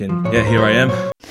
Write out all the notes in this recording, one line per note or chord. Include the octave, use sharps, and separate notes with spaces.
F3
A2 C#5
C5
A2
A#4
F#3 C5
A#2
C#5